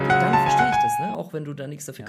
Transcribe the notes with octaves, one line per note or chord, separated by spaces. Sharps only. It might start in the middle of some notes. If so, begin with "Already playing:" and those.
Already playing: C#2 C#3 F#3
F#5
A5
G#5
F#5
G#5